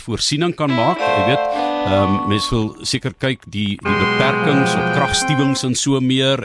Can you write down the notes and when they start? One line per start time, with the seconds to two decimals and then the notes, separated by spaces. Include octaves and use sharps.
0.68 E4
0.99 A3 C5 D5 F5 F#5
1.52 B3 D4
1.97 C#6
3.86 B2 F#3 G#3 G4 C6
4.42 F3 G5
5.22 C4